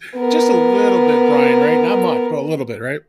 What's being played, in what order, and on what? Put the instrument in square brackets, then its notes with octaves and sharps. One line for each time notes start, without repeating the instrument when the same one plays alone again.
[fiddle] B3 A#4